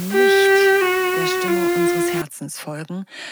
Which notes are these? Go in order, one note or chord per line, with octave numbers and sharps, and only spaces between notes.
G4
F#4
F4